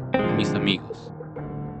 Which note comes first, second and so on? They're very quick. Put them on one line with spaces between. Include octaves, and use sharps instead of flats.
C4 G#3 F3 D3